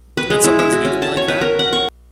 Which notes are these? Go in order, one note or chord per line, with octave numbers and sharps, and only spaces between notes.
B4
G#3
E4
E4
F#4
C#4
A5
C#5
B4
A#4
F#5
C#6